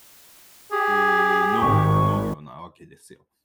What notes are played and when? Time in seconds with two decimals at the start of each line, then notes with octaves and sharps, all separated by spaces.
0.72 G4 G#4
1.62 G#1 C#6